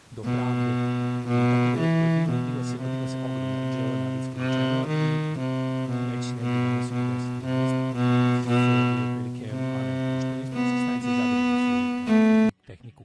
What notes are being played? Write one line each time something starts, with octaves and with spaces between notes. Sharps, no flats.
B2
B2
E3
B2
C3
C3
D#3
C3
B2
B2
B2
C3
B2
B2
C3
B3
B3
A3